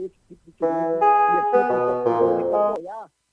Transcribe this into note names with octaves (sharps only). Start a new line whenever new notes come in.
E3
G#4
B3
B2
A#2
F2
G#3